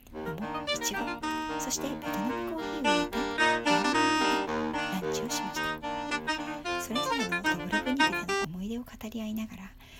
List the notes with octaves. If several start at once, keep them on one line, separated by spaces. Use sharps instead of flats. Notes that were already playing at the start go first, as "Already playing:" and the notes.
D#2
A#4
D#3 A#3 D4
D#5
D#2 D5
A#4
D#3 A#3 D4 G4
F4
D#2 D#4
D#3 A#3 D4
D#2
D#3 A#3 D4
A#2
G3 A#3 D4
A#2 D4
G3 A#3 D4
A#2 D#4
G3 A#3 D4
D4
A#2 D#4
G3 A#3 D4
D#2
D#3 A#3 D4
D#2
D#3 A#3 D4
D#2 D#4
D#3 A#3 D4
D#2 D4
D#4
D#3 A#3 D4
D#4
F2 F4
D3 F3 D5
C5
A#4
F2 A4
F4
D3 F3 D#4
D4
F2 D#4
D4
D3 F3 D#4
F4
G4